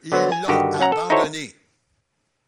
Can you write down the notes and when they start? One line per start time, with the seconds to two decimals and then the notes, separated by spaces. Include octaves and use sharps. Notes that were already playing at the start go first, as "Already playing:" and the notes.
0.12 D3 F#3 B3 C5
0.32 G#5
0.48 G2 D3 D#3 F#4 G4 D#5
0.80 F#3 C#4 F#5 A#5
0.92 A4
1.10 D#4 E4 F#4 A4 C5 C#5